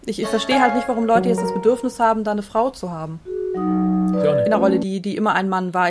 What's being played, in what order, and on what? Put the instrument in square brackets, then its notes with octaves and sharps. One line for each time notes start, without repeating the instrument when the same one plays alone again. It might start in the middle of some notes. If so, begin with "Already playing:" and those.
[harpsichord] A3 C#4 D#5
[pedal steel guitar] C#5 F5 F6 [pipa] G#5
[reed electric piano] F#3
A#4
[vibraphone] F#4 G#4
F#3 D#4 D#6
B4 D5
G#3 A3 C#4 F4 G4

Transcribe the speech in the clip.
Ich, ich verstehe halt nicht, warum Leute jetzt das Bedürfnis haben, da eine Frau zu haben. Ich auch nicht. In der Rolle, die, die immer ein Mann war.